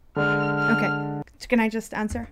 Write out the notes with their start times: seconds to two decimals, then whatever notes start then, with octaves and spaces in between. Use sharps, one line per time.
0.16 D3 G#3 D4 F6
0.58 F6